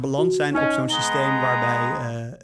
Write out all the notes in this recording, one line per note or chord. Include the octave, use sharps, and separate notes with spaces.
F#4
C#4 D#4 D#5
G#3 B3 A#5 G7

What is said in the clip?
beland zijn op zo'n systeem waarbij eh,